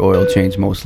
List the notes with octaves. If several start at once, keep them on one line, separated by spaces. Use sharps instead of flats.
B4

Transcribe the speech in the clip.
oil change most